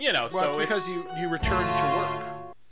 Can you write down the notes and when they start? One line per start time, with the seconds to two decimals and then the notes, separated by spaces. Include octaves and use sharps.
0.31 F#4
1.08 F#5
1.42 G#2 D3 A3 F4 F#4 C#5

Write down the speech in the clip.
You know, Mm-hmm. Well, so it's because it's, you you return to work.